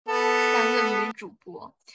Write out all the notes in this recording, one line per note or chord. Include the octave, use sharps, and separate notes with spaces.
B3 A4